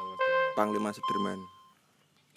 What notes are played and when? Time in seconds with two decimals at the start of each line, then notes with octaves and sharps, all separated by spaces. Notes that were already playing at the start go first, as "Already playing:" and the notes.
Already playing: C6
0.20 C5
1.03 C6